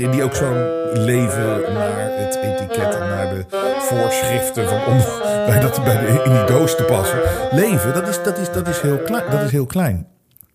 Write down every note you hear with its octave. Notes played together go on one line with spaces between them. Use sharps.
C3
C#3
F3
E3
C3
C#3
C3
E3
A#3
G#3
A#3
C4
A#3
G#3
F3
F3
C4
G3
C4
C#4
C4
C4
A#3
C4
C#4
C4
A#3
G#3
G#3
A#3
C#4
C4
C#3
C3
C3
C3
E3
E3
G3
F3
E3
F3
A#3
C4
C4
G3
F3
F3
F3
C#3
E3
E3
F3
G#3